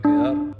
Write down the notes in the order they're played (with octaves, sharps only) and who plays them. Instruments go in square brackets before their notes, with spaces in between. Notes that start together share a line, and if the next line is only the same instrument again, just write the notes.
[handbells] D4